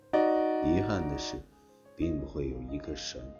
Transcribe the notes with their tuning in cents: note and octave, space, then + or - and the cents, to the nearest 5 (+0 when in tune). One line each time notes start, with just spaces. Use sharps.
D#4 +5 F#4 +0 D5 -10